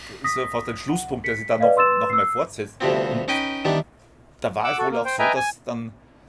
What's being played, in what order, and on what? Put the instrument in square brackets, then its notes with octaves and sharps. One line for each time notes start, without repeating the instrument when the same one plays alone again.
[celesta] D#6 A#6 B6
F#5
B6 C#7
B4 D5 D#5 F5
B4 C6 E6 A6 E7
E6 C7
[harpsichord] D2 G2 C3 F3 B3 C4
C#4 D#4 B4 G5 G#5
D#3 E3 G3 B3 D4
[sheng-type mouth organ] F#5 D6 E6
F#4 A4
A#3
C5 G5
B4 D#5 E5 G5 G#5 A#5
G#5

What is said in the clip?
ist fast ein Schlusspunkt, der sich dann noch, noch einmal fortsetzt. Und da war es wohl auch so, dass dann